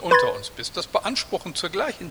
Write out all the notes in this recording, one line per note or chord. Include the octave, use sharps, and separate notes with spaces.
B4 B5 C6 G#6 A6